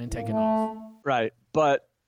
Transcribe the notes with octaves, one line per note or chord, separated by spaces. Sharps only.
A2
A#3
A2
A3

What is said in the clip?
and taking off. Right, but